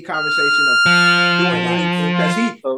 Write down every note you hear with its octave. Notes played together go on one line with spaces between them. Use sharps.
F6
F3
F4